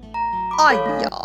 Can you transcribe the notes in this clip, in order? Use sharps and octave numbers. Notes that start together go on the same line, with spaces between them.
A#5
B5 D6
A4 C#5 F5
A3 D4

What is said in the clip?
哎呀，